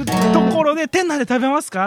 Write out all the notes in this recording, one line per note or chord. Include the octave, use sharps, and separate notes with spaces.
B2 F#3 A3 A#3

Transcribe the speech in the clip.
ところで、 店内で食べますか？